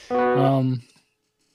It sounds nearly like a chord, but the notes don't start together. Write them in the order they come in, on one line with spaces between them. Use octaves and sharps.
B3 F#4 B4